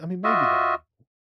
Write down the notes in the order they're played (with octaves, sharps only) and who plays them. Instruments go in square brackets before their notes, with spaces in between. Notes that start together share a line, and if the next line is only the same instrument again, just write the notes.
[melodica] F4 F#4 D#5 E5